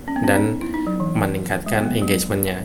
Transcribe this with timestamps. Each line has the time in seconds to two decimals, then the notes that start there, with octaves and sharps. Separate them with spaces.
0.08 C#4
0.16 B3
0.24 C#4
0.34 D#4
0.61 E4
0.74 D#4
0.87 F#3
1.00 E3
1.66 G#3
1.80 B3
1.85 A#3
2.02 F#3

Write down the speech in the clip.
dan meningkatkan engagementnya.